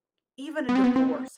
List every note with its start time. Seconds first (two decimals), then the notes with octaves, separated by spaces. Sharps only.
0.69 B3
0.75 C4
0.84 B3
0.96 C4